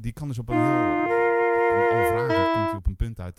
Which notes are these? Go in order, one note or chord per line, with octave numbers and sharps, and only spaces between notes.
D#4 F4
A#4
E4